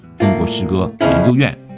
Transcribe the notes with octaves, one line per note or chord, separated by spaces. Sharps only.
A2 A#3 F4
F2 A2 C#3 C#4 E4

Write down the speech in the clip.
中国诗歌研究院，